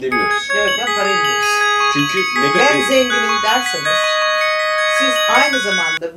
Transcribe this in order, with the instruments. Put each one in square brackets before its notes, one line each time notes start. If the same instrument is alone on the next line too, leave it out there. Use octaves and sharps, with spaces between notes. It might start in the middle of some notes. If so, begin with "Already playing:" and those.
[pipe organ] G#4 [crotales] C#7
[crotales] G#6
[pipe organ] C#5 [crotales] G#6
[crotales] F#7
[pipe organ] G#4 [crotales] B6
[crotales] D#6
F#7
D#7
G#6
C#6
F#7
C#7
[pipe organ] G#4 [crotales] B6
[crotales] G#6
G#6
F#7
[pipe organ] G#4 [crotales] F#6
[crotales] C#6
[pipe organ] F#5 [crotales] F#7
[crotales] B6
[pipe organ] D#5 [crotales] G#6
[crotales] C#6
C#6
C#7
B6
G#6
G#6
F#7
C#7
F#6
F#6